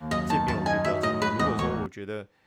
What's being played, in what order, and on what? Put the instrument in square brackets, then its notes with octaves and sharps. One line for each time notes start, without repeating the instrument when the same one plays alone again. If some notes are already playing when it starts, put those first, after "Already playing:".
Already playing: [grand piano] D#2
[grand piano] F#2 [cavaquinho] D#5
[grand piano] D#3 [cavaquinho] A5
[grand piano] F#2 [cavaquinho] A5
[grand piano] D#4 [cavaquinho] G#5
[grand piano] F#3 [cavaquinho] E5
[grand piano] A2 [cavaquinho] D#5
[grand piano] G#3 [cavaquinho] B4
[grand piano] E2 [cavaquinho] D#5
[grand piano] E1 [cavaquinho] C#5